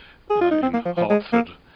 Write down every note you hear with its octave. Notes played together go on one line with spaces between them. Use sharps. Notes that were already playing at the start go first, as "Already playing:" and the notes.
G#4
F4
D#4
C4
A#3
F3
F3
G#3
A#3